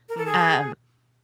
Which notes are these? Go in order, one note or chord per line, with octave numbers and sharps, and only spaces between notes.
A#4
A4
G#4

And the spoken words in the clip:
Um,